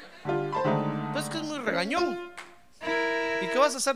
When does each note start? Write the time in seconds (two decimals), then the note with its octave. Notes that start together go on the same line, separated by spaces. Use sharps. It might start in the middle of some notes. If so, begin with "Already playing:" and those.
0.25 D3 G3 F4
0.52 C5 A5 B5
0.64 D3 D#3 G#3 A3 D#4
1.68 C#4
1.97 F4
2.82 E4 A#4